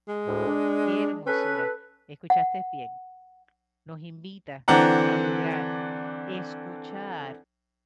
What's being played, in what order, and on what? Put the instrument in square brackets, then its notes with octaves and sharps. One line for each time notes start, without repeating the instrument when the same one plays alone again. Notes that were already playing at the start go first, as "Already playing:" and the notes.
[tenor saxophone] G#3
[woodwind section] D2 A2
D4
[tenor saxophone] C#4 [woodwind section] A4 B4
[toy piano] F#5
[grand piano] D3 E3 C4 D4 F#5 A#5